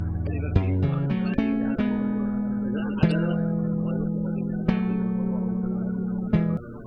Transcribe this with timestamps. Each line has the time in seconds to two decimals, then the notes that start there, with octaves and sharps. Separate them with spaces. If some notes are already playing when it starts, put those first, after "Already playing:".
Already playing: E2 G#2
0.55 F#2
0.82 C#3 E3
1.10 F#3 A3
1.38 A3 C#4
1.78 G#3 B3
3.03 E3 G#3
4.68 F#3 A3
6.33 E3 G#3